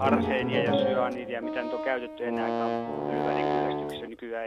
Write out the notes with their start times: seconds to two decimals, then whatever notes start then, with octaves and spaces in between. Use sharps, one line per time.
0.05 A3 A#3 D4 F4 G4 G#4
0.23 A3 B3 G#4
0.39 B2
0.52 D3 G3 G#3 C#4
0.66 G#2 C3 G#3 C#4
0.78 C4
1.43 D#4
2.23 A#2
2.87 D2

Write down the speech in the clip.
arseenia ja syanidia, mitä nyt on käytetty ennen aikaa pylväiden kyllästyksissä, nykyään